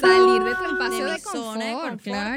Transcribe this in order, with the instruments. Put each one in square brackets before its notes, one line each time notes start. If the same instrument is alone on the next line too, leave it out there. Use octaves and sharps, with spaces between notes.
[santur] F#4